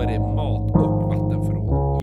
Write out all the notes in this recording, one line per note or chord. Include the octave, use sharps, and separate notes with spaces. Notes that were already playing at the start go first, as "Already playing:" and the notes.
Already playing: A1 G#2
A1 G#2 D#3 F3
C#2 C#3